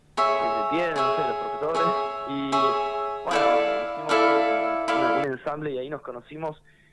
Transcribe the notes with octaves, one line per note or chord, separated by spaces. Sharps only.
G#4 C#5 E5
G#4 C#5 E5
G#4 C#5 E5
G#4 C#5 E5
E4 A4 D5 F5
E4 A4 D5 F5
E4 A4 D5 F5